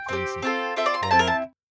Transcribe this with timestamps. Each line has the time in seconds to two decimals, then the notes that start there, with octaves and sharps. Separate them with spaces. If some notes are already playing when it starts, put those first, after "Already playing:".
Already playing: G5
0.09 C4 G4
0.42 C4 F4 A4
0.76 C4 F4 A4 E5
0.86 D5
0.94 C6
1.03 A#5
1.11 C4 E4 A4 A5
1.19 A#4
1.27 A5